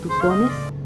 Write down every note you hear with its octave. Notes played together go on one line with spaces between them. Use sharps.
C5
F5
D#5
D5